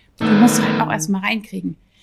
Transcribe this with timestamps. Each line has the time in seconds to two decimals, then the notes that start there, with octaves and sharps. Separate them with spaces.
0.21 D#3 A3 B3